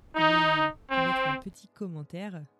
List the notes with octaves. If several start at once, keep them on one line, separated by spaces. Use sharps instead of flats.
D#4
C4